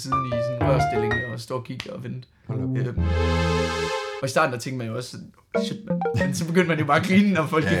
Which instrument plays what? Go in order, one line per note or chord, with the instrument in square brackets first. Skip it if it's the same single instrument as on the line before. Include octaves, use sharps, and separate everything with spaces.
[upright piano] D6
D5
D2
F5
G#4
A#6
[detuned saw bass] C3
[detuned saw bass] E2 [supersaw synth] G#4 A4 C5
[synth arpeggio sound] G3 A3 A#4 C#7
F3
A#4 G5
F#3 A#6